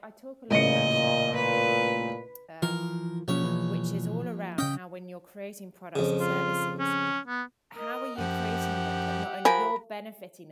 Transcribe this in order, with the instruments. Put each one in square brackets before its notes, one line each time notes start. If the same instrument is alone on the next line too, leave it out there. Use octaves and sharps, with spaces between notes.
[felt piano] A1 C#3 C#7 [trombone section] A#2 [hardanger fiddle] D#5
[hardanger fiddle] B4
[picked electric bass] E3 F3 [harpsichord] A#4
[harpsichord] A#1 C#5 [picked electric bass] B2 C#4
[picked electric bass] B2 E3
[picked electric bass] C#3 C#4 [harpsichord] D#5 G5
[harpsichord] F2 C#3
[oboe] F4
C#4
B3
[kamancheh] A#4 D#5
[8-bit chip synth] F#2 F3 [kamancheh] G4 F#5
[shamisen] F3 G#5 [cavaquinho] A#4 B5